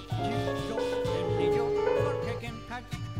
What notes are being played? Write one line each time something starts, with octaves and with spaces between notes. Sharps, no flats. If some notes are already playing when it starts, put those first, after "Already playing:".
F#5
C#3 F3 G#3 C#4 F5
D5
C#5
B4
B4
A4
G#4
D2 D3 G#3 D4 G#4
G#4
A4
B4
C#5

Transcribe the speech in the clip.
ஜிக் ஜோப் என்னியோ கொர்க்கேகன் காட்சி